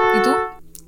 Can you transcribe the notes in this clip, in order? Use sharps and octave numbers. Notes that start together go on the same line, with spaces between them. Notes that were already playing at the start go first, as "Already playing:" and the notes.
Already playing: F#4 A4